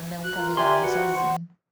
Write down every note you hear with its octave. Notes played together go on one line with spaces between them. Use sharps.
F#4 F#6
F4 A#4
G4 D5 E5 G#5 C6
F#4 B4 F#5
C#6
C5 F#5